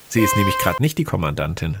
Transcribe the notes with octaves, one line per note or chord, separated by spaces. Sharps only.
C5